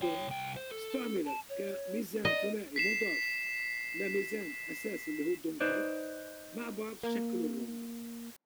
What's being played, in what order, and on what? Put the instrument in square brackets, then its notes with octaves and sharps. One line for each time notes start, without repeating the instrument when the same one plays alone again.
[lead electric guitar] C#5 G5
C2 G5
C5
A4
[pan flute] A5
C#5
[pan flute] D5 [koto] D#5
[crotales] B6 C7 E7
[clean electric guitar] D#4 B4 C5 D5
[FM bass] A#3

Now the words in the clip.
دم استعملت كميزان ثنائي مضاف لميزان أساسي اللي هو دوم تك مع بعض شكلوا الرومبا.